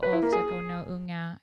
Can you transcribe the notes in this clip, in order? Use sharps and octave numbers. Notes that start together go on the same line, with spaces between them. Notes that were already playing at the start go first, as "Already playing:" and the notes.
B4
E4
A#3
G#4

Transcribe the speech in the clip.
att försöka nå unga